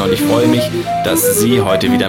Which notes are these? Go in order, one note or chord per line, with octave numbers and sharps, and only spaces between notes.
A#4
D4
D#4
D#5
F4
F5
E4
B4
G#4
G4
E5
B3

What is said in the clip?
und ich freue mich, dass Sie heute wieder